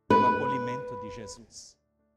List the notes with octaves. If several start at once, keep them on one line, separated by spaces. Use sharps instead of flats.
B4